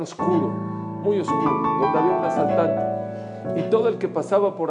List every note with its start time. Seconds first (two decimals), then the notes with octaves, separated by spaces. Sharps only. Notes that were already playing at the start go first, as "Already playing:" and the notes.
0.19 A2 E3 G3 A5 C#6
1.28 C#3 E3 A3 A5 C#6
1.46 B5 D6
1.64 A5 C#6
1.82 G5 B5
1.95 F#5 A5
2.09 E5 G5
2.23 E5 G5
2.36 A2 G3 D5 F#5
2.50 C#5 E5
2.63 C#5 E5
2.77 D5 F#5
3.45 B2 F#3 A3 C#5 E5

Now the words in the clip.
oscuro, muy oscuro, donde había un asaltante. Y todo el que pasaba por